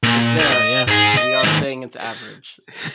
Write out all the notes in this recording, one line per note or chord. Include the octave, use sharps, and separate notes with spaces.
A#2
B1
D#5
G#2 G#4
D#5
D#2 G#2